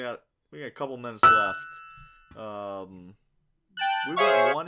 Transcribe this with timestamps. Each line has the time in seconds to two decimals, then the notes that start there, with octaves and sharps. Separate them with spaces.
1.23 E6 F#6
3.77 G5 A5 F#6
4.16 G#4 C5 C#5 E5 F5 C#6